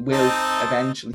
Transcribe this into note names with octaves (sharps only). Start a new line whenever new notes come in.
C4 D#4 A5